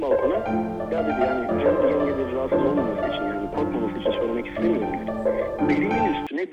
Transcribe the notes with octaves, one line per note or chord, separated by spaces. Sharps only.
C5
D5
F5
A2 F3 G5
D5
F5
G5
F5
F2 F3 D5
C5
C5
D5
G2 D3 F3 C5
D5
D5
F5
G2 F3
C5
A2 F3 D5
G5
D5
C5
D5
G2 D3 F3 G5
G5
A5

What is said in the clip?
balkona. Ya dedi yani yengeleri rahatsız olmaması için yani korkmaması için söylemek istemiyorum dedi. Belimin üstüne